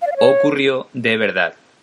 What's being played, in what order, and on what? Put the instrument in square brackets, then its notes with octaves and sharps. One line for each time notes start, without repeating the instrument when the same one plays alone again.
[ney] F5
D5
F5
C#5